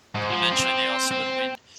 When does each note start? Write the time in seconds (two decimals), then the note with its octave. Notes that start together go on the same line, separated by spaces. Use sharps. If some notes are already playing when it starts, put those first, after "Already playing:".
0.15 G#2
0.30 F3
0.52 C4
1.11 C4